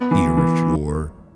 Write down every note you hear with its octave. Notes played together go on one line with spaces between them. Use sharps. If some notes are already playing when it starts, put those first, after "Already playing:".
Already playing: B3
E3
E3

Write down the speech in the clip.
here ashore,